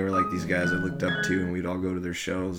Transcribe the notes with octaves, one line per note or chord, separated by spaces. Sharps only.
G#3 D#6
E2
E2 F#6
C#3
G#6
G#3 F#6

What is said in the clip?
were like these guys I looked up to, and we'd all go to their shows,